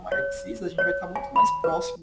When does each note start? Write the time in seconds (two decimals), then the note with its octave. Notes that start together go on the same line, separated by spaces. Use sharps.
0.12 C#5
0.78 C#5
1.16 G#5
1.36 B5
1.64 B4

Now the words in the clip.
marxistas, a gente vai estar muito mais próximo